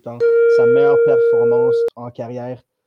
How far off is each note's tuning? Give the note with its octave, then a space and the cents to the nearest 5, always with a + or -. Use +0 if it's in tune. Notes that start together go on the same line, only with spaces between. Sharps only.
A#4 +0